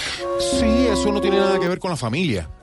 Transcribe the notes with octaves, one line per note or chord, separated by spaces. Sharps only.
F4 C#5
C#2 C4
B5
F#3 F4 G4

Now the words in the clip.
Sí, eso no tiene nada que ver con la familia.